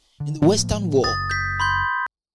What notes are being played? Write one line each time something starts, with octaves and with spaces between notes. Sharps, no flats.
D3
A2 F3 A#3
F#1 D#6 A6
G6 B6
B5 C6 G6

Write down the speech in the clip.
in the Western world